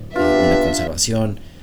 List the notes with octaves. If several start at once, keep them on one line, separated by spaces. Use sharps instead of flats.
B3 D4 F4 G4 B4 E5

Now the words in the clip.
eh, una conservación,